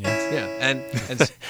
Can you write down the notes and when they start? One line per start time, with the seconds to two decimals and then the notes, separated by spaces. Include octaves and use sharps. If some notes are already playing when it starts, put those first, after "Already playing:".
0.05 C#4 E4